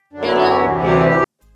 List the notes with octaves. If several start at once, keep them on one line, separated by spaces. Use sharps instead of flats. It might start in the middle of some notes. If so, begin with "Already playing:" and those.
F#2 D3 F#3 D4
E4
F#4
G4
D2 C3 E3
G4
G4